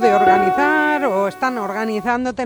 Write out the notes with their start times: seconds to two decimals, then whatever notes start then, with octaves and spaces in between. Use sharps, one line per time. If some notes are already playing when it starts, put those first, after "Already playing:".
Already playing: F#4
0.27 F#4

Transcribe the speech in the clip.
de organizar o están organizándote,